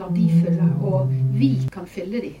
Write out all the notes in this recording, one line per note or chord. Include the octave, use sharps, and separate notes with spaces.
F3
E3
F3
E3
C#3
C3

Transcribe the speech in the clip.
verdifulle, og vi kan fylle de.